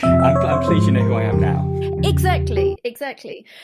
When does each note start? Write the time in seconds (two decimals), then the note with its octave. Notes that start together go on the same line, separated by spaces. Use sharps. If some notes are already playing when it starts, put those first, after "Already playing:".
0.03 F2 C3 F3 C4 E5
0.20 E5
0.35 C#5
0.52 C5
0.68 G#2 F3 G#3 E4 C5
1.00 A#4
1.32 F2 C#3 F3 G4
1.98 E2 C#3 F3
2.57 G4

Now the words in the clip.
I'm, I'm pleased you know who I am now. Exactly, exactly.